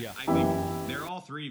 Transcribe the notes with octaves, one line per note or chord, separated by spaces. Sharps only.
F#1 F#2 E3 E4 G4